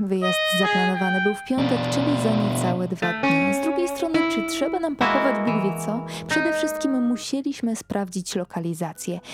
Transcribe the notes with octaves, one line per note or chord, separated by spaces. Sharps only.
D#5
G#4
G5
B2 D4
A3
C#4
E4
G#3 A#3 B3 E4 F#4
E3
D#4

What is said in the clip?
Wyjazd zaplanowany był w piątek, czyli za niecałe dwa dni. Z drugiej strony, czy trzeba nam pakować Bóg wie co? Przede wszystkim musieliśmy sprawdzić lokalizację.